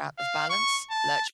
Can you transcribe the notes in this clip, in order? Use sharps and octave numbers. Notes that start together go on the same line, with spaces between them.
F5
C#6
A5